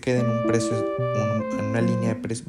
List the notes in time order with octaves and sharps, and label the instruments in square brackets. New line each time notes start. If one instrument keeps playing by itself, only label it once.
[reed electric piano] A3 [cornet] D5
[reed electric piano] E4
[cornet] D5
[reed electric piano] G4
[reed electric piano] B2 [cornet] D5
[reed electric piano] A3
[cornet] C5
[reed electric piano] C4
[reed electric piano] F#3 [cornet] C5
[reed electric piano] B3